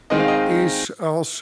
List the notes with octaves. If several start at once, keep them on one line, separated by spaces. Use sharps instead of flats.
D#3 G#3 C4 D#4 D#5
F5
D#5